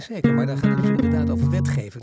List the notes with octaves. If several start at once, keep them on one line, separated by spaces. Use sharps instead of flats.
C#3 A#3
C#3 G#3
F#3
G#3
C4
F2 A#3
C#3